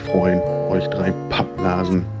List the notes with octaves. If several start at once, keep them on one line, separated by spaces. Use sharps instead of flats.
A4 D5 G#5